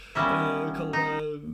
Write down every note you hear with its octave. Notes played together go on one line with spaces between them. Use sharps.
A#2 G3 B3 C#4 E4
D#4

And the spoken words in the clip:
eh, Kall